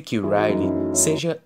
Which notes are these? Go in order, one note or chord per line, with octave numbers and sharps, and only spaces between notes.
E3 E4 G#4
D#4 F#4
F#2 D#4
C#4 E4
A3 D#4 F#4
C#5 E5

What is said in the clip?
que Riley seja